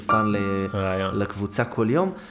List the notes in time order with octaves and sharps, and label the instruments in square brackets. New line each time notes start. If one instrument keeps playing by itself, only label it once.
[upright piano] D6 F6